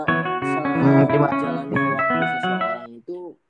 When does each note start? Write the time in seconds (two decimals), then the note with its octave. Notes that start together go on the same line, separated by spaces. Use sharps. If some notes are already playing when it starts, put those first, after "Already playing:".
0.08 E3 B3 C#5
0.25 F#4
0.42 C#3 F#4
0.65 C#4
0.75 E3 B3
0.87 E4
1.10 C#3 E4
1.32 C#4
1.43 E3 B3
1.76 C#3 C#5
1.99 E5
2.10 E3 B3
2.22 F#5
2.43 F#3 F#5
2.61 E5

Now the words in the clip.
sejalannya hmm, waktu seseorang itu